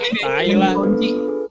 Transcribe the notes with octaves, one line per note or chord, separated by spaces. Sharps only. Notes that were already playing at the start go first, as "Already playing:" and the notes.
A4 A#4 C5
F#4
D4
A4
B3 A4 B4
D4
F4
G#4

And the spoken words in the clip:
main lah. kunci.